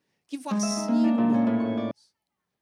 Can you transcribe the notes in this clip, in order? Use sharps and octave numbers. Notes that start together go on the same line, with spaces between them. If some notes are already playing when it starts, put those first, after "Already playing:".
G#3
E5
D#4
A#3
D4
A#2
C#4
A2
C#6
D5